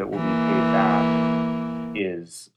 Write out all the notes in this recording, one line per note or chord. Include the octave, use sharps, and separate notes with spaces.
E3 A#3